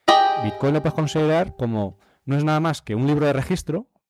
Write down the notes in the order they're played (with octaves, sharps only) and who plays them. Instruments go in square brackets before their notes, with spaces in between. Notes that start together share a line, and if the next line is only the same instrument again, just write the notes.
[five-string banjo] G4 G#4 D#5 G5